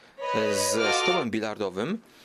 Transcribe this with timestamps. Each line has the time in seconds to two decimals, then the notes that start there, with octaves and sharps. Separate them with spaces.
0.20 B4 C#5 D#5 B5
0.78 F4 F#4 A4 D#5 D6 F6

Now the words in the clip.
e, ze stołem bilardowym